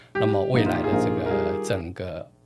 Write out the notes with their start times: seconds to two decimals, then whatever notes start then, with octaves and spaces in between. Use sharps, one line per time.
0.15 G3 G4
0.54 A#1 D#4
0.66 F4
0.74 G4
0.84 G#4
0.92 A#1 A#4
1.26 A#4
1.30 G3 G#4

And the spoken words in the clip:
那么未来的这个整个